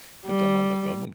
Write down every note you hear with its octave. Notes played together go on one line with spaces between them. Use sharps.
G3